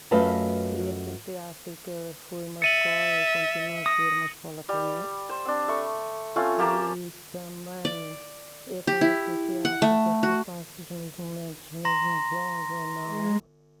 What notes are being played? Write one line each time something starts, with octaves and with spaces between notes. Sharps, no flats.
F#2 A3 F4 B4 D#5 A5
E5 A6 C#7 D#7 F#7
D#6 A#6
G3
C5
C4 D4
A3 B5 C#6
A3 C4 C#4 F4
A#3 G4 A5 A#5
D5
G4
E4
F#5
A3
F#4
A#5 C6 A#6
G#3